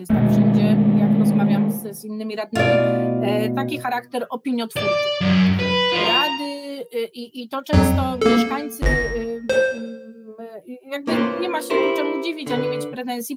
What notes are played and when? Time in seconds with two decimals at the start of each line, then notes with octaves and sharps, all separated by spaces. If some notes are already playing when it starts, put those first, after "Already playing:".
0.10 B2 D#3 G#3 A3
2.55 B2 A3 C#4 E4 F4 D5
4.77 D5
5.21 F#2
5.59 B4
5.92 F4 C5
6.04 A#5
7.73 F2 F#3
8.22 A#3 A4
8.82 G1 A#6
9.49 C5
11.07 A#3 C#4 F4 A4 B4 C5
11.70 E4 G4 A#4 C5
12.46 D3 B4